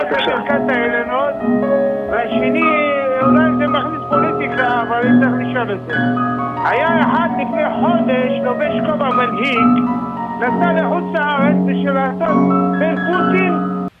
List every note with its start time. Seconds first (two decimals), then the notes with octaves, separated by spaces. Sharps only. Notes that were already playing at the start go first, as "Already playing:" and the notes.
Already playing: C#2 G#3 E5 F#5
0.12 A#5
0.19 G#5
0.49 C#2 B2 G#3 E5
0.73 D#5
0.95 D#5
1.18 E5
1.40 C#2 B2 G#3 D#5
1.62 C#5
1.86 D#5
2.08 E5
2.31 C#2 B2 G#3 E5
2.62 D#6
3.21 E1 E2 B2 D#6
3.67 D#6
4.12 E1 E2 B2 E6
4.52 G#6
4.58 F#6
5.02 E1 E2 B2 G#6
5.90 G#6
5.93 E1 E2 B2 F#6
6.16 D#6
6.38 C#6
6.57 A#5
6.62 B5
6.72 B5
6.84 F#1 E2 B2 A#5
7.07 B5
7.29 F#5
7.53 E5
7.74 F#1 E2 B2 D#5
7.98 E5
8.20 C#5
8.43 D#5
8.65 F#1 E2 B2 E5
9.11 D#6
9.56 F#1 E2 B2 E6
9.87 B5
10.17 A#5
10.47 F#2 C#3 F#3 A#5
11.37 F#2 C#3 F#3
12.21 B5
12.28 F#2 C#3 F#3 C#6
12.50 E6
12.73 G#6
12.97 G#6
13.13 F#6
13.18 F#2 C#3 F#3 E6
13.49 D#6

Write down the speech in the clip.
זה בבקשה. ברכת האילנות, והשני, אולי זה מכניס פוליטיקה, אבל אני צריך לשאול את זה. היה אחד לפני חודש, לובש כובע מנהיג, נסע לחוץ לארץ בשביל לעשות בין פוטין